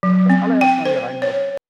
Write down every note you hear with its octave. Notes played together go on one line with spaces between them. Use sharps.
F#3
C4
G5
C5
C#5